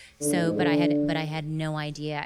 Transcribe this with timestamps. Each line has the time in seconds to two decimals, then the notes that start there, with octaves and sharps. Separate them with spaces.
0.21 D3
0.33 A2
0.45 G#2
0.56 D3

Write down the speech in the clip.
So, but I had but I had no idea.